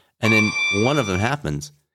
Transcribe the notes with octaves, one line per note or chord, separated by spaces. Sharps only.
D6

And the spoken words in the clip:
And then one of them happens